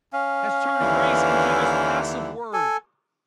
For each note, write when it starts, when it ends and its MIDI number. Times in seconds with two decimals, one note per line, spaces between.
0.13 1.99 61
0.13 1.99 77
0.82 2.32 39
0.82 2.32 50
0.82 2.32 52
2.53 2.77 69
2.53 2.77 80